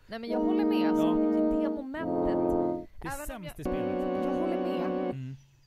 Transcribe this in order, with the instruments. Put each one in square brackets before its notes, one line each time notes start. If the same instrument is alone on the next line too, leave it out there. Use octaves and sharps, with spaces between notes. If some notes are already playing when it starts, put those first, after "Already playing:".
[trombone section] G#3 A#3 D#4
F2 A2 C#3 D#4 F4
[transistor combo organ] F#3 B3 C4 D4 F#4 C#5